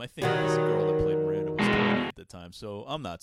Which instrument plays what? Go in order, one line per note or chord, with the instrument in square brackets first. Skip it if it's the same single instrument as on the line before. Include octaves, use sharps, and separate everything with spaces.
[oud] D#3 F#3 G3
[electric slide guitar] B2 G#3